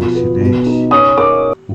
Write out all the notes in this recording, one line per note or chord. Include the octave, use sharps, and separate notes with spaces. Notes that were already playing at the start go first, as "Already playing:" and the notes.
Already playing: B2 F3
B3
B2
D#4
C#4 D#6
A#3 D6